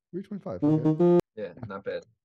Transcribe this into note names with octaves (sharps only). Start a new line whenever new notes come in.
D3
D#3
D#3
F3